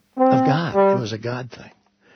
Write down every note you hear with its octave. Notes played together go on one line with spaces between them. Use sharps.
C4
G3